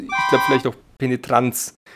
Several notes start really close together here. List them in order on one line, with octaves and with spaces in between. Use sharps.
D6 G5 C6 B5